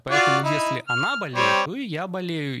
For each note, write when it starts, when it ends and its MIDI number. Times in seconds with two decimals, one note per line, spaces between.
0.10 0.37 65
0.10 0.37 66
0.10 0.37 74
0.44 0.74 63
0.44 0.74 64
0.88 1.20 89
1.35 1.62 55
1.35 1.62 60
1.35 1.62 73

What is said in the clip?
Поэтому если она болеет, то и я болею.